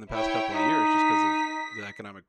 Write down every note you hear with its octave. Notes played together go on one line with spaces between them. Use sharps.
E4 C#5 G5
D#4 B6